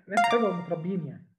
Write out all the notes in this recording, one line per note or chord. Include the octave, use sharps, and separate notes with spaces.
F5
A#5
D6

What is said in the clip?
ناس حلوة ومتربيين يعني.